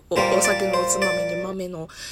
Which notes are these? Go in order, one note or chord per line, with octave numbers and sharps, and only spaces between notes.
A#2 G3 A#3 C5
D5
C5
D5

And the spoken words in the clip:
お、お酒のおつまみで豆の